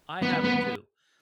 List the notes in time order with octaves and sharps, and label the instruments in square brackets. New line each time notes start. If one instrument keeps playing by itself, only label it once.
[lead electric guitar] B3
B3